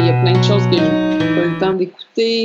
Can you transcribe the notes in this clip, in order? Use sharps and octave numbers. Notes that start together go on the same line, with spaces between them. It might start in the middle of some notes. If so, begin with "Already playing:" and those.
Already playing: B2
F#3
D#4
E3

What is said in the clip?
y a plein de choses que j'ai pas eu le temps d'écouter.